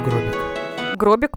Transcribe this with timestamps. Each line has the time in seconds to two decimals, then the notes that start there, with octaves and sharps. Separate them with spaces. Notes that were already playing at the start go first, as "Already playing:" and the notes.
Already playing: E3 G#3 B3 G#4
0.10 B4
0.33 C#5
0.56 E5
0.77 B3 F#5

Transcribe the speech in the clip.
гробик? Гробик